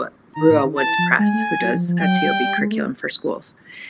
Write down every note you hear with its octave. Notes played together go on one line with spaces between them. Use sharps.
D#3 A#5
A2
D#3
E3 A5
F3
G#3 G#5
A3
F#3
F3
F3
F#3 G5
G3
G3
G#3
A3